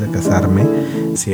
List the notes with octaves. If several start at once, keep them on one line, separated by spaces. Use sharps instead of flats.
E3
G#3 D4
D3
A3 E4 G#4 D5
C#3
E3 A3 E4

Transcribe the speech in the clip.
de casarme, si